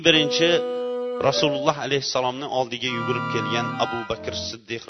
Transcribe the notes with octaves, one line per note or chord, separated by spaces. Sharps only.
B3
D5
A#2 D#3 C4 B5 D6 F6
G5 B5 D#6 F6
F2 A3 D#4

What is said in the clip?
birinchi rasululloh alayhissalomni oldiga yugurib kelgan abu bakr siddiq